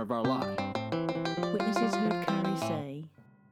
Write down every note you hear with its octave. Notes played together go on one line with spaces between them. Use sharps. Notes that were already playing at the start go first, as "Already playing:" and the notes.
C3 G4
G2 D5
G2 C4
A2 C4
E3 C4
C4
E3
G4
F3
D5
G3 F4
F4
G3
F4
F3
F4
E3 C4
C4
A2 E3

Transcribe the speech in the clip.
of our lot. Witnesses heard Carrie say,